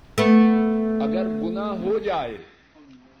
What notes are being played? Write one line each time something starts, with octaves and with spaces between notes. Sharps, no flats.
A3 B3